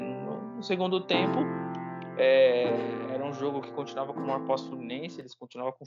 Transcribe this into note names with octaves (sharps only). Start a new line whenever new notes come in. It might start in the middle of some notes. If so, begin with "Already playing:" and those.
Already playing: C3 G3 D4 G4
C3 F3 A3 E4
A#2 A3 C4 G4 A#4
E3 A3 C4